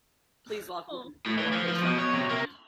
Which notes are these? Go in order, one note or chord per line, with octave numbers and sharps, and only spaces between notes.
A2
E3
F3
F3
B2
C#5
C3
A#3